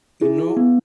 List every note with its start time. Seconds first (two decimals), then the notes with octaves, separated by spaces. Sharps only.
0.21 E4 G#4
0.57 B3